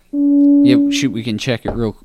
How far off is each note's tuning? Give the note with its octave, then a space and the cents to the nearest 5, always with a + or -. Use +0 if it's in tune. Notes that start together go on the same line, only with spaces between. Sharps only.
C#4 +45